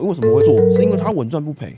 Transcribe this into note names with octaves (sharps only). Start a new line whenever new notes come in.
G#2 A4
A4
F#3 A#4
B4
E3